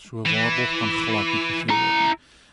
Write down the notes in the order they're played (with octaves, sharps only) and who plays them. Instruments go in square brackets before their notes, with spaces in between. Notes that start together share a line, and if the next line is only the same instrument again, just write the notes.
[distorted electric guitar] E3
[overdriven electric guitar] E4 A#5